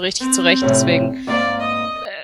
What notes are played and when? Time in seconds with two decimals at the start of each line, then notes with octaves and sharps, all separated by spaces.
0.20 C4
0.62 A2 C3 C#4
1.27 G#2 A#3 D5 F5
1.60 D#5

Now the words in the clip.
richtig zurecht. Deswegen, äh,